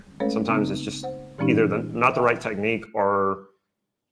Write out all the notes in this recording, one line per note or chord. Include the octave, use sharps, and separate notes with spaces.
G#3 A3 C#4 A4 B4 C#5
C#3 B3 C4 D#4
C5 F#5
A#2 E3 G#3 C#4 D#4 G4
E5 G5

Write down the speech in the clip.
Sometimes it's just either the, not the right technique or